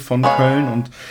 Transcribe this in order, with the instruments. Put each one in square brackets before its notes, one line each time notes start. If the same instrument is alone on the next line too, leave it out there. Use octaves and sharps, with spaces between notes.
[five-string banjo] G#3 B3 C#5 F5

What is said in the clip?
von Köln und